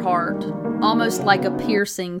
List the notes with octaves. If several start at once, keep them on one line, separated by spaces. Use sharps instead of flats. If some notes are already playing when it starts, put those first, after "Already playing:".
Already playing: D#3 G3 A#3
D#4
G3
D#3
A#3
D#4
F#3
C#3
B3
D#4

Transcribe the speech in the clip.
heart, almost like a piercing